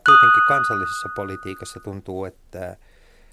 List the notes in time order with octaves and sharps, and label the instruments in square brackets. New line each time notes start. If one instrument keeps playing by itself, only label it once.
[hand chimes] D#6 F#6